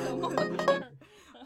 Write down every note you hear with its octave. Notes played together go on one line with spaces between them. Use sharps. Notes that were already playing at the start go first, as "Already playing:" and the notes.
Already playing: C#3 F#3 C4 F4 G#4
F3 G#3 C4 D#5
D#5
C#5